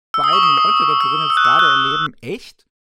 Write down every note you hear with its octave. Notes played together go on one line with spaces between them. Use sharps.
E6
D#6
C#6
D#6
D#6
E6
E6
F#6
E6
F#6